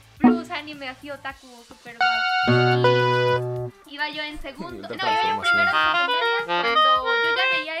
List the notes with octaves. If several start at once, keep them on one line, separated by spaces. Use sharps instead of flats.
B3 D#4 F#4 A4
F#5 F6
B2
B4
A4
F5
D#3
F4
B4
A#4
F3
A#3
D#5
A#4
C5